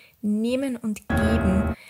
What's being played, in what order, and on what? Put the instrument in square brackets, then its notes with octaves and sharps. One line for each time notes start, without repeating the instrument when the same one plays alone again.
[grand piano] F1 D#2 A2 C#4 G5 G#6